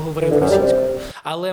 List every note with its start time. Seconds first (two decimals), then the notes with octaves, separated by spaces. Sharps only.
0.21 E3
0.31 D3
0.41 F#2
0.50 G3
0.60 C3